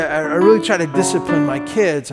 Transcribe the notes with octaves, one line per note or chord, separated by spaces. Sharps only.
D4
E4
C#3 F#3
D4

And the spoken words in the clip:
I, I really try to discipline my kids.